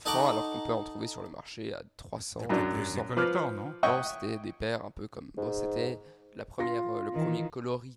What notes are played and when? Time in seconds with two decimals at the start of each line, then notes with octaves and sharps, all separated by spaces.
0.05 D#4 A4 D#5 F#5 C#6 D6
2.49 F#2 F#3 D4
3.16 F3 B4 C5 D6 F6
3.83 C#5 D#5 E5 F#5 G5 C#6
5.37 G#2
6.59 F4 A#6
7.13 D#3 E3